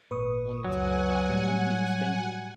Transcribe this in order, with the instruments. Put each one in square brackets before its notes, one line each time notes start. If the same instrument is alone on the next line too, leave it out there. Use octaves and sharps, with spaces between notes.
[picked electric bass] G#1 A#2 [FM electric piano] B4 C#6 D#6
[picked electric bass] F#1 C#2 [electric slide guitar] F#3 [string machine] F#5 G#5
[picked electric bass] A2 [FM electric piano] G3